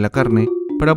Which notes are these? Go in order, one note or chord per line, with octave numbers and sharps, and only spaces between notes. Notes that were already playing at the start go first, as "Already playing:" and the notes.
F4
F#4
F4
F#4
F4
D4